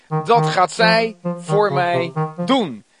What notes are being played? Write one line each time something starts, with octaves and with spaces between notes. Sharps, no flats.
D#3
D#3
F3
F3
D#3
C#3
C3
D#3
F3